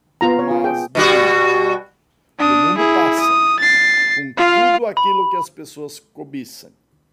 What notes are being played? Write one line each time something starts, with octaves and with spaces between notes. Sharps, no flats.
B3 F4 A#5
C#5
F4
G#4 G5
B2 G3 F#4
D4 D#6
E4 G#4
D#6
A6 C7
F4 F5
B5